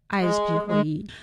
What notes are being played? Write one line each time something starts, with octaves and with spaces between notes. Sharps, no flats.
G#3
G#3